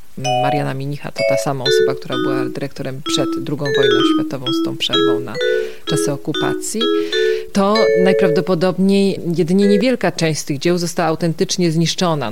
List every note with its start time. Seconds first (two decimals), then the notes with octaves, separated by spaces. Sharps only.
0.25 D#5 F#5
1.18 C#5 E5
1.66 F#4 A4
2.12 D#4 F#4
3.06 E4
3.65 A4
3.75 G#4
3.83 F#4
3.91 E4
4.00 D#4
4.46 E4
4.93 E4 G#4
5.35 B4
5.41 F#4 A4
5.87 E4 G#4
6.34 D#4 F#4
6.81 E4 G#4
7.13 F#4 A4
7.75 A4 C#5
9.62 G#4 B4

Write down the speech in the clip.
Mariana Minicha to ta sama osoba, która była dyrektorem przed II wojną światową z tą przerwą na czasy okupacji, to najprawdopodobniej jedynie niewielka część z tych dzieł została autentycznie zniszczona.